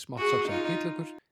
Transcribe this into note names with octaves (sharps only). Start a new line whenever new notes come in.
F#4 G#4
D#4 F4